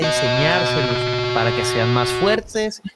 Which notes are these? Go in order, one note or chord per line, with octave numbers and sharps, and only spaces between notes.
F#4 D#5